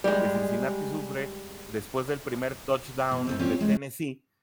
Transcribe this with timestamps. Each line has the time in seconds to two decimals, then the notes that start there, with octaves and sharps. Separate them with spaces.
0.04 G3 G#3
3.11 B2
3.27 G#2 A3 C4
3.39 C4 C#4 F4 G4 C#5 D5
3.61 G#3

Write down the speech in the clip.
que Cincinnati sufre después del primer touchdown de Tennessee